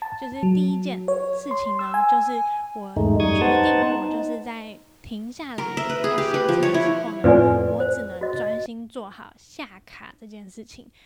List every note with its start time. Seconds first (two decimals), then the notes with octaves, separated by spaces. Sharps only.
0.02 A5
0.43 F#3
1.08 C#5
1.51 C6
1.79 E6
1.94 G#5
2.97 E2 G#2 G#3 A3 D#4
3.20 F#2 G3 D#4 C#6 D#6 G#6
3.41 B3 D#4 C5 F#5 A5
3.92 D#4
5.58 A#4
5.77 E5
5.90 B4
6.04 G#4
6.18 G4
6.34 B4
6.49 F3
6.63 C#5
6.74 E4
7.24 F2 A2 F4 B4 D5 G#5
7.80 C5
8.21 F#4 D#5